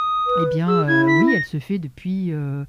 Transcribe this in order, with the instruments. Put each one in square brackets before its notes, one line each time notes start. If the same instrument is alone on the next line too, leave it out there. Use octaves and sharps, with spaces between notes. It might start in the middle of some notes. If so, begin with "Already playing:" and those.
Already playing: [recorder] D#6
[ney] B4
[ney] G#4 [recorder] E6
[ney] E4 [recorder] G#6
[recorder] B6
A#6